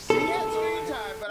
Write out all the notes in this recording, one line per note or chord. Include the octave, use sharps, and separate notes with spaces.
A4